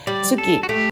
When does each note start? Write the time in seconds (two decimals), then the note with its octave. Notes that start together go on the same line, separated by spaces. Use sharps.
0.07 G3 D5
0.38 A4
0.63 F#4
0.69 A3 G4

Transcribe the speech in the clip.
月